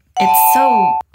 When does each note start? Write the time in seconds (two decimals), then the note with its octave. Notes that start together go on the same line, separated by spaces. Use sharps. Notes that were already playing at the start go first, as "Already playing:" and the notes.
0.17 F#5 A5